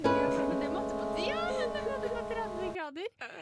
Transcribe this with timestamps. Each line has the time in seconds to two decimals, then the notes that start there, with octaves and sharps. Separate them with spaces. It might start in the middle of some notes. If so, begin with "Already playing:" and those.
0.04 G#3 A3 C#4 B4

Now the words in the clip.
Ja, for at det måtte på Ja, men det måtte på 30 grader!